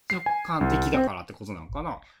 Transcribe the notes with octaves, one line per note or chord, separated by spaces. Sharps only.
C7
G#5
C2
C4